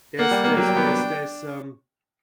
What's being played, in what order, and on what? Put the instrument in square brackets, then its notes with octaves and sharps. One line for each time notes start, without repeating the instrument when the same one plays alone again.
[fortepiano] A#3 [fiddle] F#5
[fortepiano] G3
A#3
[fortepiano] F#3 [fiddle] G5
[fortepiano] G3
B3
D4